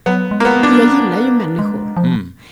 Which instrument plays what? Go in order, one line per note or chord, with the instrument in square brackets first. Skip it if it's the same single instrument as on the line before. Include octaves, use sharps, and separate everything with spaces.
[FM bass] F#3 [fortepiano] B3
[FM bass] G#3
[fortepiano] A#3
B3
[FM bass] B3
[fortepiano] D4
[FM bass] G#3
F3